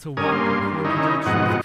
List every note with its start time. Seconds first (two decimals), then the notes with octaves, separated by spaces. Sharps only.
0.17 G2 C#4 A#4 G#5 D#6
0.32 G2 A#3 C6
0.63 G2
0.85 D#3 C#4 D#4 E4
1.26 F2 G#2 B2 D#5 F#5